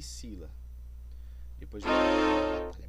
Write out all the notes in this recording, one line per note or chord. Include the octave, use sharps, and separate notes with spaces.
C4 D#4 F4 A4 C#5